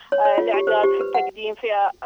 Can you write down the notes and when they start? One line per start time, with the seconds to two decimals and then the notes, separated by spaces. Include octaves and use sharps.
0.12 C#5
0.25 C#5
0.38 F4
0.54 G4
0.67 C5
0.83 G4
1.01 B4
1.14 F#5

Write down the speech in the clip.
الإعداد في التقديم في آه،